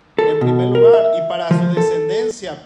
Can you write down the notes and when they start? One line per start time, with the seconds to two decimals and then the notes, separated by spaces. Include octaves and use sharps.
0.19 A4
0.41 B2
0.75 A#4
0.94 E5
1.51 F3
1.77 A4